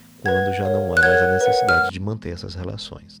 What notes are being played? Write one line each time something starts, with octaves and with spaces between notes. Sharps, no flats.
B4 F#5 G#6
A#4 C#5 F5
F#6
A#4 C#5 F#5 G#6
B4
F#5
F6